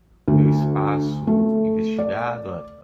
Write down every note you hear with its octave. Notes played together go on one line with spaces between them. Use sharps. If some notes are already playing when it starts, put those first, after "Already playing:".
D2
A3
D5